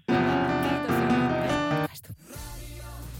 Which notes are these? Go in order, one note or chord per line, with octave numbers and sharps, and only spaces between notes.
E2 C3 F3 B3
C#4
D4
C#4
D4
E2 C3 F3 A#3
B3
D#4
D4
D#3